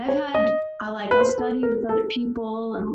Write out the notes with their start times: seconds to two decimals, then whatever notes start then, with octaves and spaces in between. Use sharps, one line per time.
0.08 C#5
0.35 D#5
1.11 B4
1.21 C5
1.29 B4
1.38 A4
1.63 A#4
1.89 A4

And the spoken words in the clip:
I've had, I like, I'll study with other people and